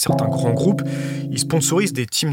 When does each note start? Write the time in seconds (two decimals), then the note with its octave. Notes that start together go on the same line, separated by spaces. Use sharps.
0.09 C#3 E3 C4 C#4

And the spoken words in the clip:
certains grands groupes? Ils sponsorisent des teams